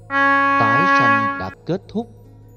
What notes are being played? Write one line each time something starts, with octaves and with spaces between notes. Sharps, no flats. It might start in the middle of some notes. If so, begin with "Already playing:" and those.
C#4